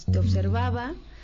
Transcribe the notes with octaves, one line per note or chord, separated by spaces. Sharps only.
F#2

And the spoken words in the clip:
te observaba,